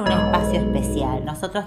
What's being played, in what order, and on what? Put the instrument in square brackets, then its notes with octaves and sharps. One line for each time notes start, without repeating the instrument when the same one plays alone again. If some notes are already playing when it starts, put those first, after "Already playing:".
[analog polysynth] B1 G#2 [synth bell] G#3 D#5